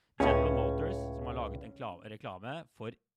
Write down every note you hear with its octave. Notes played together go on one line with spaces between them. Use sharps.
C#2 A2 C#4 G#4